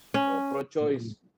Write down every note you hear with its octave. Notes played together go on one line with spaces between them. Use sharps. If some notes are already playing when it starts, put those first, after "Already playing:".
C#4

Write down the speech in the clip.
or pro-choice